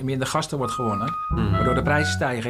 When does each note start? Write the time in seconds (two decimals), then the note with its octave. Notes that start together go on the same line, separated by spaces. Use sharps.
0.62 D#6
1.31 C#2 E3 F3
1.52 E5
1.86 F#2 F#5